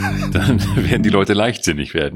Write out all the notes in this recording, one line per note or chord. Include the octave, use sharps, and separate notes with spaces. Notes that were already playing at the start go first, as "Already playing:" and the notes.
Already playing: G2
G1
G2
A1
D3
A3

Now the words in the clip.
dann werden die Leute leichtsinnig werden.